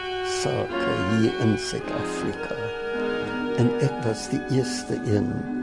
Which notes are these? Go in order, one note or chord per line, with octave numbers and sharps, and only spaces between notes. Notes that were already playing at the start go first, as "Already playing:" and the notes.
Already playing: F#4
F#3 A#3 C#4 F4
F#4
F3 G#3 C4 D#4 G#4
A#4
G#3 D#4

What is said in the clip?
sake hier in Suid-Afrika. En ek was die eerste een